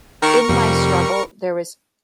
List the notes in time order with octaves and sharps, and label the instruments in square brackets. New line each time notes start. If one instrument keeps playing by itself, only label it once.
[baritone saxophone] D#3 [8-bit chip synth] A#4 C#6
[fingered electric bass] F2 C3 [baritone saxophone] G3